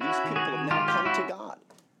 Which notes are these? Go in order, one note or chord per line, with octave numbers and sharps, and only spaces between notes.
C#4 E4 F#4
D#3
F#4 G#4
D#3
G#3 F4 G4
F4 G4
C#4
E4 F#4